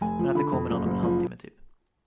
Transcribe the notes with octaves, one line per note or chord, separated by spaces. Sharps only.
F1 G#5
F3
D3 B5
F2
F#1
F#1
F3